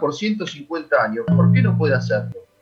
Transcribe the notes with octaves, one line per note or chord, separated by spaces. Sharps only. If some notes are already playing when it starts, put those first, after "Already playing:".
A#2 F3